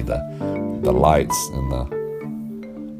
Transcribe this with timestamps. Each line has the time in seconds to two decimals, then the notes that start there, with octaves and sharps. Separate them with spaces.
0.11 E5
0.41 G2
0.83 F#3
0.97 A1
1.30 B5
1.92 A4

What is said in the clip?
the the lights in the